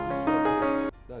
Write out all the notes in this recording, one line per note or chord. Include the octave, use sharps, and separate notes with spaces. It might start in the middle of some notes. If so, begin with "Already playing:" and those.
Already playing: C#2 C#3 G#3 F4
C#4
D#4
G#4
C#4